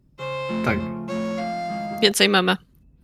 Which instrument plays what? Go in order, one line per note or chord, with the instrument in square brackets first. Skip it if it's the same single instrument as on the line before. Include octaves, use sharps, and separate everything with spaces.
[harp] C#3 [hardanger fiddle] C5
[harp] F3 A3 C4 F4
C#3
[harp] F3 A3 C4 F4 [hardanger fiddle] C#5
[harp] G#2 [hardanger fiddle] F5
[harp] D#3 G#3 C#4 E4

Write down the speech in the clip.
Tak. Więcej memy.